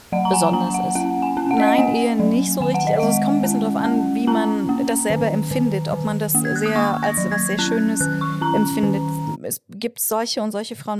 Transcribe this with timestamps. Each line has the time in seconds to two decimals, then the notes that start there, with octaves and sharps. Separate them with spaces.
0.12 F#3 F#5
0.25 A#5
0.33 G#5
0.53 A#3 A#5
0.74 F#5
0.95 C#4 F#5
1.22 G#5
1.37 C#4
1.51 F#5
1.60 D#5
1.68 F#5
1.78 A#3 G#5
2.19 F#3
2.61 D#3 G#5
2.74 F#5
2.87 D#5
2.99 G#3 F#5
3.44 C#4
3.85 C#4
4.27 C#4 A#5
4.69 A#3
5.10 D#3
5.51 D#3
5.93 D#3
6.35 A#3
6.45 G#6
6.56 F#6
6.66 D#6
6.76 A#3 C#6
7.03 A#6
7.17 F#3
7.31 G#6
7.59 C#4 F#6
8.00 D#3 F#6
8.21 C#6
8.41 C#4 A#5
8.83 D#3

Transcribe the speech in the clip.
besonders ist? Nein, eher nicht so richtig. Also es kommt ein bisschen darauf an, wie man das selber empfindet, ob man das sehr als was sehr Schönes empfindet. Es gibt solche und solche Frauen.